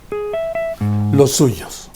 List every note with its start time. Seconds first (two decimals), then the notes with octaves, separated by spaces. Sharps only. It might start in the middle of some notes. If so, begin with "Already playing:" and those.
0.12 G#4
0.33 E5
0.55 E5
0.81 G#2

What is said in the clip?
los suyos.